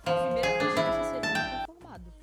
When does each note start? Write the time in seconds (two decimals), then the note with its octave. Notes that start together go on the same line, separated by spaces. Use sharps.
0.06 F3
0.43 G#4
0.60 D4
0.77 E4
1.23 A5
1.35 G5